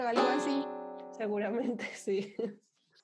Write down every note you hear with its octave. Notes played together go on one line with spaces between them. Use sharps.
F#3 C4 D4 G#4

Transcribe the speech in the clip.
o algo así. Seguramente, sí.